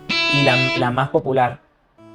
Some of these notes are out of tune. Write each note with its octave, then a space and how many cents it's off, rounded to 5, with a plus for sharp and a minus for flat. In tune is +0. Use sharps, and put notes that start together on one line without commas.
E4 +20